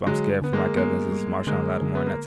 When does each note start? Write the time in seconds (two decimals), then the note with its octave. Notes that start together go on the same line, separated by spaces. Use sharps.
0.07 D3 F#3 G#3
0.42 D3 B3
0.53 G#3 A#3
0.76 G#3 A#3 B3
1.12 G3
1.47 D3 G#3 A#3
1.82 D3
1.95 B3
2.06 A#3